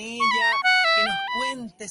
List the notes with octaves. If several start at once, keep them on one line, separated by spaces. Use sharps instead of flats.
C#6
B5
A#5
C#6
F#5
E5
G5
B5